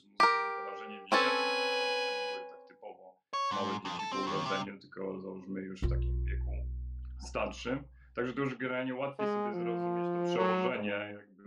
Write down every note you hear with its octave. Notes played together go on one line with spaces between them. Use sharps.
G4 A#4
C4 C#4 A4 B4 G#5
C#5
G#2
F2
A4
C4
D#2
C3
B1 F4
G#3
F3
F#3
G#2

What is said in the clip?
z mózgowym porażeniem dziecięcym, czyli to, to nie były tak typowo małe dzieci po urodzeniu, tylko załóżmy już w takim wieku starszym. Także to już generalnie łatwiej sobie zrozumieć to przełożenie, jakby